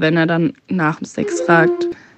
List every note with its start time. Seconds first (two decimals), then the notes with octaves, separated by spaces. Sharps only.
1.22 G#4
1.30 F4
1.38 C5
1.45 F4